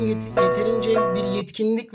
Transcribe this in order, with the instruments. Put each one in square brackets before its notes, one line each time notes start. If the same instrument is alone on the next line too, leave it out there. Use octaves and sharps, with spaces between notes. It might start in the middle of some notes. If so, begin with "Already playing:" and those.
Already playing: [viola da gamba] A2
[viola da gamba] B2 [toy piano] B4 E5 C#6
[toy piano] B4 E5 C#6